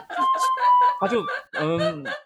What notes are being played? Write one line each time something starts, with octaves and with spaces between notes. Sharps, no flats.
C6
C6
B5
D6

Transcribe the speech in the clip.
他就嗯，